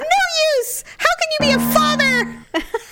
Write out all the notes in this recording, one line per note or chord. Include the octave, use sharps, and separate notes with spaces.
D#2